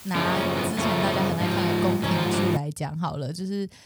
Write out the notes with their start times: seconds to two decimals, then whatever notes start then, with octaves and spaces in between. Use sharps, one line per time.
0.15 F#2 C#3 F3 D4
0.37 C#4
0.57 B3
0.78 F#2 C#3 F3 A3
1.40 G#2 F3
2.02 G#2 C#4
2.08 F3
2.19 F4
2.34 D4